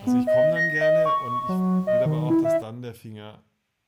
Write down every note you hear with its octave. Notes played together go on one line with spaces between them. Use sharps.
B3
D#5
A#6
D#5
C#6
F#3
D#5
D#3
E4
E5